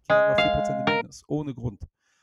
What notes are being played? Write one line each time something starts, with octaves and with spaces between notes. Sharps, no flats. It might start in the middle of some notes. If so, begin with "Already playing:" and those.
G#3
F5
A#4